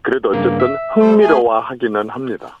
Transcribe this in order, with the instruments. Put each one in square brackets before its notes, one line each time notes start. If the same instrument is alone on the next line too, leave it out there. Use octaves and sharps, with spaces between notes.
[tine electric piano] G2 C#3 A#3
E5
[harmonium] G3 A4 C5
A3 G#4 G#5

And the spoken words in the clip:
그래도 어쨌든 흥미로워하기는 합니다.